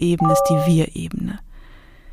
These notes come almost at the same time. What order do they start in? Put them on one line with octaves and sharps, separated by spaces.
G5 D6 C#5